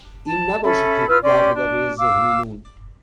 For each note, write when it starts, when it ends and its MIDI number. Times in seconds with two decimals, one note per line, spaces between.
0.25 0.60 81
0.63 1.06 61
0.63 1.06 69
0.63 1.06 76
0.63 1.06 83
1.08 1.18 64
1.08 1.18 65
1.08 1.18 71
1.08 1.18 89
1.24 1.50 61
1.24 1.50 67
1.24 1.50 74
1.24 1.50 84
1.53 1.91 62
1.98 2.40 77
1.98 2.40 86
1.98 2.40 88